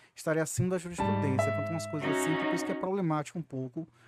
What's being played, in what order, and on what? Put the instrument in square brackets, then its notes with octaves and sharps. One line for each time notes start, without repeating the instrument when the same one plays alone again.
[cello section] G#2 [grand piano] G3 A5
[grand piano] E5
[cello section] C#4 D#4 F#4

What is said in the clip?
estaria acima da jurisprudência. Então, umas coisas assim, então por isso que é problemático um pouco